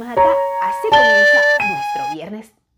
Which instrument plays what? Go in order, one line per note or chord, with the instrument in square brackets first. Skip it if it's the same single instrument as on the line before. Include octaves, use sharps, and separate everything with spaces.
[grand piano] C#5 A#5
[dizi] D5 [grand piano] A5 G7
[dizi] G#5 [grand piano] D#7